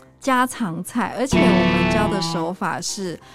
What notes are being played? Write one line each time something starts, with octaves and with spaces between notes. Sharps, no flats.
D1 E3 F#3 A3 B3 F4 E5 C#7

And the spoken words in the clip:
家常菜，而且我们教的手法是